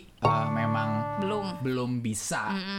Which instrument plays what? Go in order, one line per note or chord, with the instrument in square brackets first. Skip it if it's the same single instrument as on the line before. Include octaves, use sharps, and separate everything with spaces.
[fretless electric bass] A2 D3 [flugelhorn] D4 [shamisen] A#5 [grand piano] C#6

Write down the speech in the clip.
eh, memang Belum. belum bisa